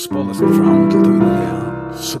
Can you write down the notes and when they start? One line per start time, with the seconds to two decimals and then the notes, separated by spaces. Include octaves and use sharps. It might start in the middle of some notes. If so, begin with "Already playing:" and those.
Already playing: F4
0.11 G2
0.38 E3 G3
0.66 G2 E4
0.93 E3 G3
1.20 C2 F4